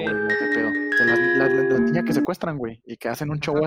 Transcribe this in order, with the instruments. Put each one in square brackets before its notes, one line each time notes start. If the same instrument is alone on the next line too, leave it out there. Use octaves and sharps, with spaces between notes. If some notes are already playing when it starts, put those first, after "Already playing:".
[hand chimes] G#4 G6
A#6
D4
A#6
G#4 A#6
G#6
F4 A#6
G#6
G4
A#3
D4